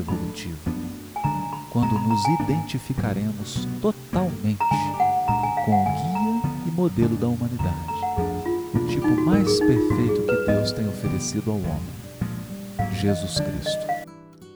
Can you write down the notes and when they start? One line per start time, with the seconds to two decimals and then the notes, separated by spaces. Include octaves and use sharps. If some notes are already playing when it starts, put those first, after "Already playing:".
0.08 G#2 F3 G#3 D4 B5
0.66 F#2 F3 B3 D4
1.16 G#5
1.24 D3 G#3 D4 A#5
1.53 B5
1.82 B2 G#3 B3 A#5
1.96 B5
2.11 A#5
2.25 G#5
2.40 G#2 D#3 A#3 D4
2.98 G#2 F#3 A#3
3.55 B2 F#3 B3
4.13 F#2 D#3 A#3
4.60 A#5
4.71 D3 G#3 D4 G#5
5.00 F#5
5.28 A#2 G#3 D4 A#5
5.43 G#5
5.57 F5
5.72 F#5
5.86 F#2 D3 G#3 G#5
6.15 A#5
6.43 D3 F3 B3
7.02 D3 G#3 D4
7.59 F2 D3 F3 A#5
7.74 B5
7.88 A#5
8.03 F#5
8.17 F2 F3 A#3 D4 G#4
8.46 F4
8.75 B2 A#3 D4 F4
8.89 F4
9.04 D#4
9.18 F#4
9.32 G#2 F#3 A#3 A#4
9.47 G#4
9.61 D#4
9.76 F4
9.90 G#2 F#3 A#3 D4 F#4
10.09 G#4
10.29 B4
10.48 G#2 F3 G#3 B3 D#5
11.06 D3 F3 B3
11.64 F2 F3 G#3
12.21 A#2 F3 G#3
12.79 G#2 F#3 A#3 F5
13.08 D#5
13.36 D3 F3 B3 D4 D5
13.66 D#5
13.89 F5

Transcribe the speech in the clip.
evolutiva, quando nos identificaremos totalmente com o guia e modelo da humanidade o tipo mais perfeito que Deus tem oferecido ao homem: Jesus Cristo.